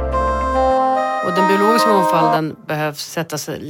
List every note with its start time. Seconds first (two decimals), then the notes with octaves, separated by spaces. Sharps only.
0.12 C5
0.54 C4
0.96 D#5
1.36 D#4
1.79 C5
2.20 A#3